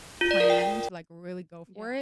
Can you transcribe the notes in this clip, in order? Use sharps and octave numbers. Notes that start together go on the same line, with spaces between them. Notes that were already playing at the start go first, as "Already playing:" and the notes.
F4
D5
A#4
G5